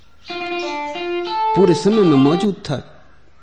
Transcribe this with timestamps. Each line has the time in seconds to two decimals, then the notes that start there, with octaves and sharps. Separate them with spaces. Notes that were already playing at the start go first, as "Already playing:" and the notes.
0.30 F4
0.41 F4
0.51 F4
0.62 D4
0.95 F4
1.27 A4
1.92 G4
2.03 G4
2.14 F4
2.25 G4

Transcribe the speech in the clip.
पूरे समय में मौजूद था